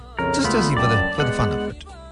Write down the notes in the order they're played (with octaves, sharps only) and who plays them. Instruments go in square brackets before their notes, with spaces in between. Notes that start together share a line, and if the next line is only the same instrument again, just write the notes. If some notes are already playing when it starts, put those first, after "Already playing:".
[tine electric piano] F2 C#3 C#5 [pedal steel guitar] A#4
[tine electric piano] C#2 F4 B5 [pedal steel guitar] A3 B3
[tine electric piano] F#2 G5 A5 [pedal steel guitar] D5
[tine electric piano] G#3 B3 [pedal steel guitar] F#5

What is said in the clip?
जस्ट ऐसे for the for the fun of it